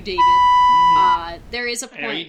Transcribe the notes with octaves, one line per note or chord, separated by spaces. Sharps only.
B5